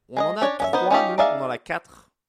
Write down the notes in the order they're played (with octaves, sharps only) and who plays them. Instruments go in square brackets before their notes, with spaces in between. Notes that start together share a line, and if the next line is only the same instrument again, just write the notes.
[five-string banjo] G#3 B4 D#5
C#4 D4 C#5
C#4 D4 E5
B3 D#4 C5
C#4 D#4 F4 G4
D#4 G#4 D5 E5 F5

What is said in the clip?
On en a trois, nous, on en a quatre.